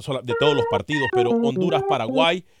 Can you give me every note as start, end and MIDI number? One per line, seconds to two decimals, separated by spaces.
0.30 0.77 70
0.92 1.10 82
1.13 1.27 66
1.30 1.50 58
1.56 1.69 54
1.69 1.94 67
2.08 2.24 60